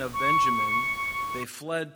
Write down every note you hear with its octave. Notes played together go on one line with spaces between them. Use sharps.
C#6